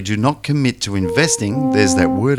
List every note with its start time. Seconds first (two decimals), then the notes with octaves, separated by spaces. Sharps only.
1.02 A#4
1.52 C4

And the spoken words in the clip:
do not commit to investing, there's that word